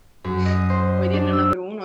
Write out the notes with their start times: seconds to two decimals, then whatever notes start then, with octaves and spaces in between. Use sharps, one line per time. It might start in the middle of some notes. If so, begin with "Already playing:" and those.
0.24 F#2
0.45 D#5
0.70 C5
1.13 D4
1.33 E6